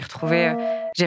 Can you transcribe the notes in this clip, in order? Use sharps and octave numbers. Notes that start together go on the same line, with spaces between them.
A#3 E5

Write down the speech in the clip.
retrouvé, euh, j'ai